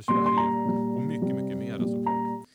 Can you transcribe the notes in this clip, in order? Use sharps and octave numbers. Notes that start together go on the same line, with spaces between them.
A#2 G3 C6
C6
A#5
A#2 G3
C3 G3
A#2 G3
A#5